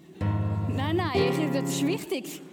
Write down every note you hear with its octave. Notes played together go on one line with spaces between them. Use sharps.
F2 G#2 D#3
C#3 F3 C#4 G4